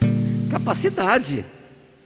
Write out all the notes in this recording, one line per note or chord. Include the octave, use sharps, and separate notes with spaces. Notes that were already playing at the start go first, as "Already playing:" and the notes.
A#2 D3 G3